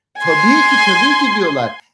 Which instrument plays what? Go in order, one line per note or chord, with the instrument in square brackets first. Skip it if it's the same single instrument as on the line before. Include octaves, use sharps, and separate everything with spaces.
[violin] G#5 C6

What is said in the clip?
Tabii ki tabii ki diyorlar.